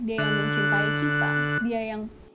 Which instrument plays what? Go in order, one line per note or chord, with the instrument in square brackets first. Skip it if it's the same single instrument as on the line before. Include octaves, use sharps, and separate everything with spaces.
[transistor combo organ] D3 [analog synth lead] F#6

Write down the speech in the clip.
dia yang mencintai kita, dia yang